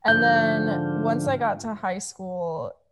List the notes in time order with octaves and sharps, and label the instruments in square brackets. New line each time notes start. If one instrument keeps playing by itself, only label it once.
[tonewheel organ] G#2 D3 F3 [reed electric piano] G6